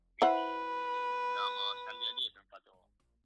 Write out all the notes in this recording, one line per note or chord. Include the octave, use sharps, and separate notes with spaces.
E4 B4 C5 F#5